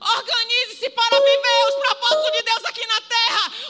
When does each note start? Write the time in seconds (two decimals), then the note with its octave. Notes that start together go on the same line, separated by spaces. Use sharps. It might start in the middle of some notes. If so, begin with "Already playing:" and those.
1.12 C#5
2.11 D#5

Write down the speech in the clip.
Organize-se para viver os propósitos de Deus aqui na terra.